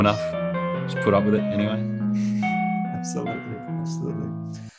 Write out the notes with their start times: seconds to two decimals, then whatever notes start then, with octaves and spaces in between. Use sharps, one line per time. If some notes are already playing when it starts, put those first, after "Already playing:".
Already playing: E2
0.13 D#5
0.33 F3 D5
0.54 C5
0.75 C3 B4
0.96 C5
1.17 G#3 C#5
1.38 D#5
1.59 A#2 C#5
2.00 G#3
2.42 F3 F#5
2.85 B3
3.26 B1 F5
3.68 E3
4.09 A2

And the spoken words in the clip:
enough. Just put up with it anyway. Absolutely, absolutely.